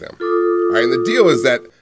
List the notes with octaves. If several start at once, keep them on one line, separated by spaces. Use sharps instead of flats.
F4 A4 D6 D#6